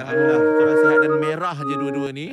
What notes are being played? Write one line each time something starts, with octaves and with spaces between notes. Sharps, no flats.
D#4 A#4 C#5 G#6
F6
F6
D#6
D#6
D#6
C#4 G#4 C#5 D#6